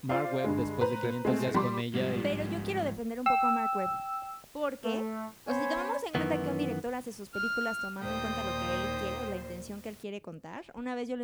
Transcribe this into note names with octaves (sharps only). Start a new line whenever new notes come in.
F4 C5 D5 F5
G2 D3 G#3
B4 C5 A#5
G#3 A3 C4
G3 C6 D6
G#2 F3 G3
G5 E6
A3
B3 C#4 C5 C#5 G#5 B5
F#2 D#3 E3 B3
F6
D#2 A#2 C5 G5 D#6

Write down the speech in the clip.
Mark Webb después de De- 500 días sí. con ella. Y, Pero yo quiero defender un poco a Mark Webb. Porque, o sea, si tomamos en cuenta que un director hace sus películas tomando en cuenta lo que él quiere o la intención que él quiere contar, una vez yo lo